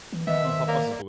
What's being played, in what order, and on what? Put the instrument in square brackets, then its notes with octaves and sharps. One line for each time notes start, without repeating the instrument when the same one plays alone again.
[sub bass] E3
[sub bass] D#3 [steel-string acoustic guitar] B3 D#5 A5 [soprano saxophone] E5
[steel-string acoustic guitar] C4
[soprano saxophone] A#3 [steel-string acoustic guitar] D5